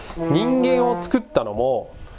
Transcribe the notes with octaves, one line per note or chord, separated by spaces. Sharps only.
E3
F3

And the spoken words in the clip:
人間を作ったのも